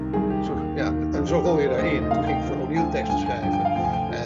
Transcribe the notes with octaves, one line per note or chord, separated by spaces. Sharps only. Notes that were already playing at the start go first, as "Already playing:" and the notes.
Already playing: C2 C3 D#3 A#4
C2 C3 D#3 G#4
G4
D#2 D#3
D#2 D#3
F2 D3 F3
G4
F2 D3 F3 A#4
C5
D2 C3 D#3 D#5
D#5
D2 C3 D#3 F5
G5
D2 D3 F3
D2 D3 F3 G#5
G5
G2 D3 F3 G#5
G#5
G2 D3 F3 G5
G5
F5
D2 C3 F3 G5
G#5
G5
F3